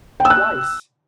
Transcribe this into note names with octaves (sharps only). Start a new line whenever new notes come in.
G5
E6
F#6